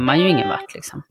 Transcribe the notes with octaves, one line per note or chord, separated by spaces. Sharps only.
D4
D5
G4